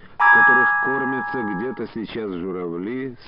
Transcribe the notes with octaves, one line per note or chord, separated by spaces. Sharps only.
G#5 A#5 B5 D6 E6 G#6